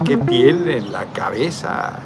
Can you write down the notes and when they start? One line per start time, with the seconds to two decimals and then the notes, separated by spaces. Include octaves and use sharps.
0.01 E3
0.08 B3
0.14 A#3
0.21 C#3
0.28 F4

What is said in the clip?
¿Qué tienen en la cabeza?